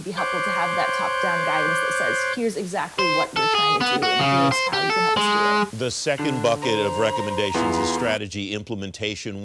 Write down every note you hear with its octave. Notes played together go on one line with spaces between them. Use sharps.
C5 C#5 C6 D6 F#6 G6
C5
A4
G#4
B3
F#4
C#3
C5
G4
A4
G#3
D3 D4
C5 A#5
E2 B3 E4 F4 G#4 C6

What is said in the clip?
be helpful to have that top down guidance that says, here's exactly what we're trying to do, and here's how you can help us do it. The second bucket of recommendations is strategy implementation.